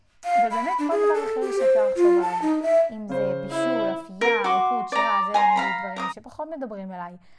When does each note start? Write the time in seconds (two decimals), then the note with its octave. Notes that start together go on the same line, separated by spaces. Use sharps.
0.24 F5
0.51 B5
0.79 D4
0.91 G#4
1.15 A4
1.41 G4
1.58 C5
1.96 F4
2.21 A5
2.42 D#4
2.62 E5
3.09 C#3 C5
3.51 E4
4.21 A#4
4.44 F#4 C6 D6
4.92 D5 A#5
5.34 G#5 A#5 C6
5.56 F5 A#5 B5
5.96 A#5 D6 D#6